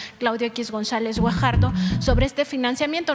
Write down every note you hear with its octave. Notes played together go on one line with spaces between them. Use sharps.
F3 G3
B2
G2 D#3
F#3
B1 E3
D#1 C#3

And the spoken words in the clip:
Claudio X González Guajardo, sobre este financiamiento.